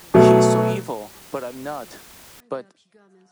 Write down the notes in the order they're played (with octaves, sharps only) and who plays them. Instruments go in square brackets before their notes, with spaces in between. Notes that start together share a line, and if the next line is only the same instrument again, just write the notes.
[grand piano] B2 F#3 A3